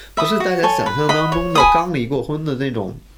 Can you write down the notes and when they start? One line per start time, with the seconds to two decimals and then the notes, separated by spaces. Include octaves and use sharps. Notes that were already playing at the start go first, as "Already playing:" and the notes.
0.17 E5 B5 D#6
0.40 F#4
0.63 A4 C#5 G#5
0.86 B4
1.09 D#5 F#5 B5
1.32 C#5
1.55 G#5 B5 D#6